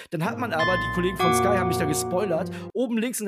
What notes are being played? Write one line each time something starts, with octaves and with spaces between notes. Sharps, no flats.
G#2 B2 A#3
B1 A#2 C6 A6
F2 A#2 A#3 F#4 F#5 D6
G2 F3